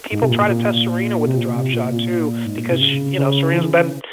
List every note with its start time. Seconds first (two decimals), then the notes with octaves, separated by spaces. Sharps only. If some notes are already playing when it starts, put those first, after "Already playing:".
0.12 G#2
0.22 C3
0.29 A#2
0.48 A#2
1.26 C3
1.37 A#2
1.55 C3
1.73 A#2
1.91 A#2
2.45 G#2
2.57 A#2
2.69 C3
2.81 C#3
3.18 C#3
3.53 E3
3.71 C#3